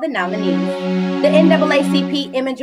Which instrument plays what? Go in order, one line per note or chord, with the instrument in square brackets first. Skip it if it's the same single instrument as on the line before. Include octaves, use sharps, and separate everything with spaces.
[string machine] F#3 C#4